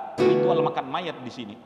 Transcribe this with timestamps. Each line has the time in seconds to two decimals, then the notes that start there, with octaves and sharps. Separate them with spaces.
0.18 D3 E3 A3 B3 F4 F#4